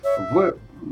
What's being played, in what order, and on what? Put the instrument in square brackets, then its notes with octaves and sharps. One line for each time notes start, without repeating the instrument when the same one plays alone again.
[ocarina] C#5 [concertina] E5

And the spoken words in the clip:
в